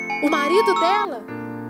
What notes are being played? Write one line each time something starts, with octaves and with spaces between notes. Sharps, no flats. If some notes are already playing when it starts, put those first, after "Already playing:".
Already playing: C#7
G#5
C#6
A#5
E6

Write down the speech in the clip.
o marido dela,